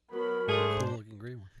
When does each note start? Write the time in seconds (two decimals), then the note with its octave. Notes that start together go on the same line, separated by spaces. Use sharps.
0.11 F#3 B3 A#4 B5
0.48 G#2 A3 D4 G#4 C5